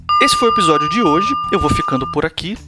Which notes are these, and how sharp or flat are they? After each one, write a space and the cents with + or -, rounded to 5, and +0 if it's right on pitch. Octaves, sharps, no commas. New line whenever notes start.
D6 +40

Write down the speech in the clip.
Esse foi o episódio de hoje. Eu vou ficando por aqui.